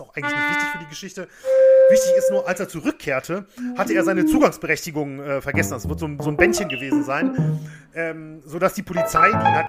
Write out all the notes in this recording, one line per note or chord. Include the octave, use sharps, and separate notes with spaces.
D4
C5
B3
E4
D#4
G2
E2
D3
F4
D#5
E7
D4
C4
D#3
E5
E6
A2
G#5